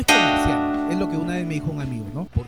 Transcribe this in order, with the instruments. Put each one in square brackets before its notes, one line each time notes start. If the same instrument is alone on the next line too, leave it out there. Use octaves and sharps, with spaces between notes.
[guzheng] A3 D4 F#4 D#5 F5 G5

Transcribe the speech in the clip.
es comercial. Es lo que una vez me dijo un amigo, ¿no? ¿Por